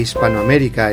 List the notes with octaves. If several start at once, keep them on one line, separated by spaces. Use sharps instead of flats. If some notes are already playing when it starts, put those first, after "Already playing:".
C5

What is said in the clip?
Hispanoamérica